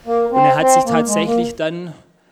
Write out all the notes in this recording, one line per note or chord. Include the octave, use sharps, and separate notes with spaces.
A#3
C4
C4
A#3
G#3
A#3